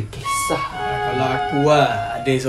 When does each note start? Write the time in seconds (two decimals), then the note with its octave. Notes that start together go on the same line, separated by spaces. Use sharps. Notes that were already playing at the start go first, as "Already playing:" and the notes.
0.24 C#6
0.73 G#4 F#5
1.70 F5